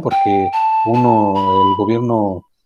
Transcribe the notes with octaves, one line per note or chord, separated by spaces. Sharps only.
G5
A5
A5
B5